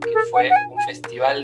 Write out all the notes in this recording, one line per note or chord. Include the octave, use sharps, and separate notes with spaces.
A4
F#5
F#5
G#5
G#5